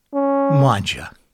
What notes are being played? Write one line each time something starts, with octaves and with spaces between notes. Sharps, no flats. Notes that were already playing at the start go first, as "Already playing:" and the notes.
C#4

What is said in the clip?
manja,